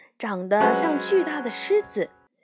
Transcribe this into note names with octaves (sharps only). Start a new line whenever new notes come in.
F#3 G#3 C#4 B4 C5 F#5